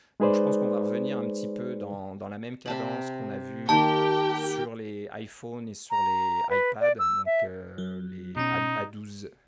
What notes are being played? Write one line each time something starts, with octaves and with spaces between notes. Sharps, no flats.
G#3 D#4 G#4 B4 C5 D5
C3 A5 B5
D#3 A#3 G4 A#4 G5 A5
A#5
B4
D5
E6
E5
F#3
B2 C#4 D#4